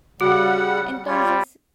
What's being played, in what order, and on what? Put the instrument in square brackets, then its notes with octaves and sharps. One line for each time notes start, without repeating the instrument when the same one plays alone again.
[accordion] C#3 G3 F#5 [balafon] F#4
[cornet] G3 [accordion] F4 C#5